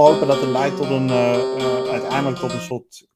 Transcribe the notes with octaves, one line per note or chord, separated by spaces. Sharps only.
C3 G#3
C3 A#3
F#3
D#3
C3
C3
C3 A#3
D#3
F3 A#3
F3
D#4